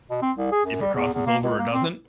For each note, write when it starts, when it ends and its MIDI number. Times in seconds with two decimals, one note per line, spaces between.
0.11 0.20 47
0.22 0.32 60
0.37 0.51 36
0.52 0.64 68
0.66 0.79 42
0.81 0.93 55
0.95 1.11 40
1.14 1.26 40
1.27 1.37 58
1.44 1.54 37
1.59 1.72 58
1.73 1.83 60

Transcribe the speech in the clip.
if it crosses over or doesn't.